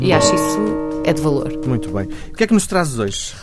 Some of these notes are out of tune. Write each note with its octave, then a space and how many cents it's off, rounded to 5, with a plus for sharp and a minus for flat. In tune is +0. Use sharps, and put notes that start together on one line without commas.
D#3 +0 D5 -45 A5 +0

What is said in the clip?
E acho isso é de valor. Muito bem. O que é que nos trazes hoje?